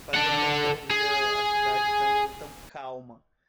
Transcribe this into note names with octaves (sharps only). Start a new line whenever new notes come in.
A4 F#5
G#4